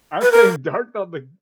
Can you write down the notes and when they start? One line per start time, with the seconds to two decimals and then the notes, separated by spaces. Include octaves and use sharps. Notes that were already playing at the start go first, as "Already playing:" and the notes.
0.22 B4
0.32 A#4